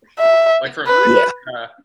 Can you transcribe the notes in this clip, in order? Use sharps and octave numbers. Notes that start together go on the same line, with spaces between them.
E5
B4